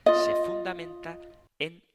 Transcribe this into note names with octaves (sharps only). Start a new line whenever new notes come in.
F4 D#5